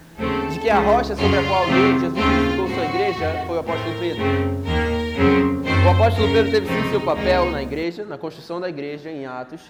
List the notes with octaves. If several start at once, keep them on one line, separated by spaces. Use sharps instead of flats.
D#2 C#3 F#3 A3 C4 A4
C#2 C#3 A3
F2 C#3 F#3 F4
F2 C3 F#3 A3 C4
D#2 C#3 A3 C4 F4
A2 F#3 C4 F#4
F2 D#3 A3
A2 A3 C4 A#4
F#2 C#3 A3 C4
D#2 D#3 A#3 A#4
F2 C#3 F#3 C4
F#2 D#3 A3 C4 C5
D#2 C#3 F#3 A#4
C#2 C3 F3 A3 C4 D#4
C#2 C3 D#3 A#3 D#4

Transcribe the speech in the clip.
de que a rocha sobre a qual Deus, Jesus edificou sua igreja foi o apóstolo Pedro. O apóstolo Pedro teve sim seu papel na igreja, na construção da igreja, em Atos.